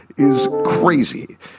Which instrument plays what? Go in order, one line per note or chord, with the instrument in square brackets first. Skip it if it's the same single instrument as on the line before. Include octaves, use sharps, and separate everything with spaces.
[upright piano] D3 [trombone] G4
[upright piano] C4
[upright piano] D#4 [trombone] A4
[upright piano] F3
A2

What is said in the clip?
Is crazy.